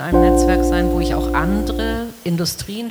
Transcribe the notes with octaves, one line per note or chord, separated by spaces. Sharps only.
A#1 D4 F4 C5 F#5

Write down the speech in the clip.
einem Netzwerk sein, wo ich auch andere Industrien